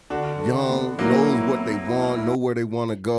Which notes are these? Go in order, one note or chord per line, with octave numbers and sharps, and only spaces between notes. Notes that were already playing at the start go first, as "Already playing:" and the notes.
D3 D4 F#4
D3
B3
F#3 A#3 E4
E4
B3
E4
E4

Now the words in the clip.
young, knows what they want, know where they want to go.